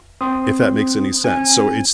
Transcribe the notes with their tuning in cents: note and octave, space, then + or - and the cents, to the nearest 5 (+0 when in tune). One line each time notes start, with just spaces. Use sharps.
C4 +0 C6 +0 D#6 +0
C4 +30 G#5 -20